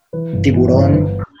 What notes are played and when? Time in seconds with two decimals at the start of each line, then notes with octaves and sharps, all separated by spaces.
0.13 E3 B4
0.33 G1
0.53 E3
0.68 D5
0.73 G1
0.80 C5
0.93 G1 B4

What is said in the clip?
Tiburón,